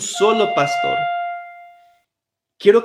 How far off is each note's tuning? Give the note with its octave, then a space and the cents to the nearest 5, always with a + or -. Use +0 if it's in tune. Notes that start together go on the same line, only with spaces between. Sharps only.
F5 +0